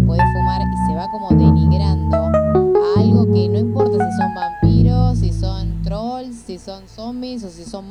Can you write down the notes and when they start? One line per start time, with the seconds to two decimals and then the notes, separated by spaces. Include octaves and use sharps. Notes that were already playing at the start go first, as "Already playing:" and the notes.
Already playing: C#2 B2 F#3
0.19 A5
1.30 E2 D#3 A3
2.13 E5
2.34 D#5
2.55 F#4
2.75 G#4
2.96 G#2 F#3 A3
3.80 G#4
4.00 F#5
4.21 G#5
4.42 G#5
4.63 G#1 G#2 E3